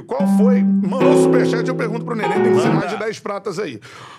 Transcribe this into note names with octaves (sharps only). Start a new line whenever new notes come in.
G3
E3 C4 F#4 A4 B4 C#5
G4 G#4 A#4
A#2 G#3 F#4
E2 G#2 D#3 E3 G#3 A#3